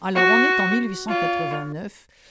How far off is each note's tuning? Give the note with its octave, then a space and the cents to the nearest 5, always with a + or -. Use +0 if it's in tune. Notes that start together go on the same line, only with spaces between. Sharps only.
F#4 +5 C5 +15
F4 +0 C#5 +40